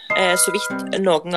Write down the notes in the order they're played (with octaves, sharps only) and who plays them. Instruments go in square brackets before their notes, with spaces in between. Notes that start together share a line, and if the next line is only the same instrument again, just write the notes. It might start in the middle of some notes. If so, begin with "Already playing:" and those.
[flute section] B4 B5 F6 [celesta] D#5 D#6 C7 [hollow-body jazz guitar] A5 C6
[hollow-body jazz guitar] G3 C4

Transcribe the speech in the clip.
uh, så vidt noen